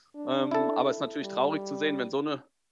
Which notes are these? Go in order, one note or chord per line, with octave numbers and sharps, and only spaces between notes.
D4
E4 A4
G3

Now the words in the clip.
Ähm, aber es ist natürlich traurig zu sehen, wenn so eine